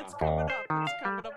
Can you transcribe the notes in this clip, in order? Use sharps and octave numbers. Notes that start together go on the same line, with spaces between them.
D#2
C5
D#3
F5
G3